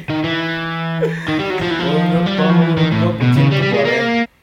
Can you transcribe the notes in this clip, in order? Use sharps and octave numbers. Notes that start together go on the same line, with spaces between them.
D#3
E3
D#3
G3
F#3
F3
E3
F3
G3
F#3
F3
E3
D#3
A2
B2
C#3
G3
G3
G#3
A#3